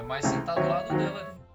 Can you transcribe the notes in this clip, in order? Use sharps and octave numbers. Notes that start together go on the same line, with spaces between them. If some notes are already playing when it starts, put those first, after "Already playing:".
Already playing: A4
C#2 C3 E3 A3 C#4
D#2 D#3 F#3 C4 C#5 E5
D#2 D#3 F#3 C4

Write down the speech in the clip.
mas você tá do lado dela ali.